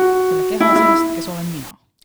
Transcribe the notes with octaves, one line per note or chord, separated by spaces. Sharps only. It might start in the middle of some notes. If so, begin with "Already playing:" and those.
Already playing: F#4
E4
E4